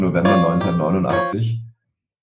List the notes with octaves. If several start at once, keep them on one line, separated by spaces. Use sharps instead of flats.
F4 C#5 D5
G4
F3 C#5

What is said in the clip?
November 1989,